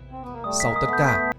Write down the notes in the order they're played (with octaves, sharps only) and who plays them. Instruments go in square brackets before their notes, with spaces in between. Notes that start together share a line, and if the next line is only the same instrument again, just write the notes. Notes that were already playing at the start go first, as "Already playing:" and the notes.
[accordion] C4
B3
A#3
[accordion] G3 A3 [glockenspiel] D#6
[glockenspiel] B6
[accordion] G#3 A#3
[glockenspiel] D#6
[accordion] A3 B3
[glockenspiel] G6
B6